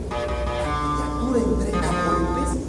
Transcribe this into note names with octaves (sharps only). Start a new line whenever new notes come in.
A#2
A#2
A#2
D3
F3
D#3
F3